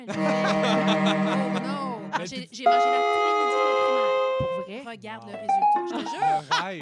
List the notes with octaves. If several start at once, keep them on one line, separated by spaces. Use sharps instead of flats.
D#3 G3
G#4 F5
C5
E5
G5
G#5
F4
E4
A#5
G5